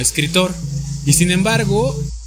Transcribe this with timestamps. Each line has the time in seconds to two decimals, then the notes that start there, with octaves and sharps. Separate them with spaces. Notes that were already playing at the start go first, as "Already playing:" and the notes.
0.18 E3
0.63 C#3
1.09 E3
1.54 C#3
1.89 A4